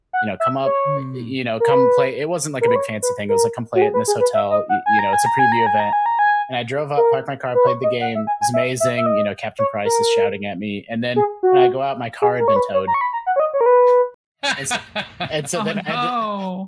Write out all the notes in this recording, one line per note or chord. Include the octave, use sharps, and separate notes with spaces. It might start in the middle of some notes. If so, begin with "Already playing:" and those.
F#5
E5
C#5
A#4
B4
A#4
B4
C#5
B4
A#4
F#4
G#4
B4
G#4
B4
E5
D#5
F#5
G#5
A#5
G#5
A#5
G#5
A#5
G#5
A#5
G#5
A#5
G#5
A#4
B4
C#5
D#5
F#5
E5
G#5
G#5
E5
E5
E5
D#5
C#5
A#4
G#4
F#4
G#4
A#4
C#5
B4
C#5
A#5
C#6
B5
A#5
F#5
C#5
D#5
C#5
A#4
B4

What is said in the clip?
you know come up Hmm. you know come play. It wasn't like a big fancy thing. It was like come play it in this hotel. You, you know it's a preview event. And i drove up parked my car played the game. It was amazing. You know captain price is shouting at me. And then when i go out my car had been towed and so oh then I had to- no.